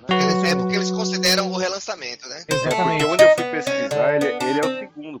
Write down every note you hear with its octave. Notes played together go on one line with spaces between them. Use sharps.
F#3 F#4 B4
C5
A3
E5
D#4
B3
C#4
D3
B3
D4
C4